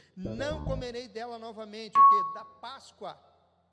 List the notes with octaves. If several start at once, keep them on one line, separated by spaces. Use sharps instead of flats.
A2
G#2
D2
G#1
C#6